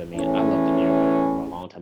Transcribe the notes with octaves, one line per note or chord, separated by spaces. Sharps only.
E2 A2 E3 C#4